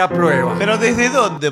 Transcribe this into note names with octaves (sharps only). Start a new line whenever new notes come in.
E2 C3 F3 C5
B4
A#4
B4
A4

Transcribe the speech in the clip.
a prueba. ¿Pero desde dónde?